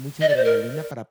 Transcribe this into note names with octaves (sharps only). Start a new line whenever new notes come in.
D#5
D5
C5
A#4